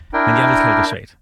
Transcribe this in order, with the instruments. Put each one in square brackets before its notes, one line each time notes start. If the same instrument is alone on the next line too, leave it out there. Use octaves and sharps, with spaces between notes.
[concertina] D4 E4 A#4 G5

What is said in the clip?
Men jeg vil kalde det svagt.